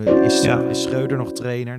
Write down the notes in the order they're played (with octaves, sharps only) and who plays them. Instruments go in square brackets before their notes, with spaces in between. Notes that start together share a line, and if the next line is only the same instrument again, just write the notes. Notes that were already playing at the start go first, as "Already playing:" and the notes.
[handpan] C#4 E4 F#4 C5 D5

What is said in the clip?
Is, Ja. is Schreuder nog trainer?